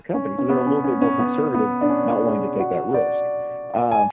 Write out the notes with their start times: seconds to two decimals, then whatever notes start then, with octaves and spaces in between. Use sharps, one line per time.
0.14 C#4
0.38 C#4
0.49 B3
0.67 C#4
0.84 C#4
1.01 C#4
1.19 B3
1.54 B3
1.81 D4
1.89 C#4
2.24 G#4
2.60 F#4
2.94 D5
3.92 G#5